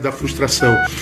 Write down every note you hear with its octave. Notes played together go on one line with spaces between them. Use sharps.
F#5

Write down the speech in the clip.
da frustração?